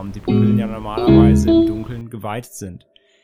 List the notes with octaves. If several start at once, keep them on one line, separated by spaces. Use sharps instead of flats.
A2 G#3 B3 F#4
F#4
D#2 C#3 G#3 E4
E4